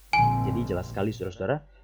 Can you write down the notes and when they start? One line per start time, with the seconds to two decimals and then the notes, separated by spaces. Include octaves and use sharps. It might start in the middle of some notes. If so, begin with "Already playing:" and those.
0.13 A#1 D3 C4 G#5